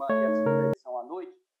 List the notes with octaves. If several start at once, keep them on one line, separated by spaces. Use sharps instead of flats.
A3 C#5
D#4
C#3 A#4